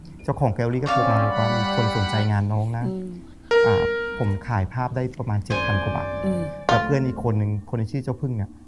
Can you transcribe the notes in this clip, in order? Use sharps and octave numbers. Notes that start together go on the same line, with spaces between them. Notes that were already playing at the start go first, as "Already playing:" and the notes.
C4 C#4 C#5 D5 F5
G3 F#5 B5
A#4
G#1 F#2 C5 D5 G#5
C#2 F3 A3 F4